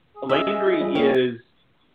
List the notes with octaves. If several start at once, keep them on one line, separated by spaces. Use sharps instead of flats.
G#4
C#4 G#4 D#5 E5 E6
F4
G3 G#4
A#3 C#4 C#5 G5